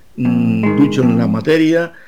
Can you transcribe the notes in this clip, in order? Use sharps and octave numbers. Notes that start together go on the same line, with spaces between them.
F2
D#3 G#3
F2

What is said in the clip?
mm, ducho en la materia